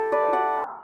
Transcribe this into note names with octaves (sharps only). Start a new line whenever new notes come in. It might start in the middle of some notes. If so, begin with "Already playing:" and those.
Already playing: E4 G4 A4
B4 D5
D5 F#5